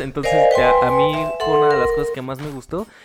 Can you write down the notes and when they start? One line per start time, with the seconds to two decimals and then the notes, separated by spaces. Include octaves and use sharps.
0.23 A#4 C5 D5 D#5 F5 G#5
0.51 B4 G5 G#5 C6
1.14 E5
1.40 A4 F#5 C6
1.71 A#4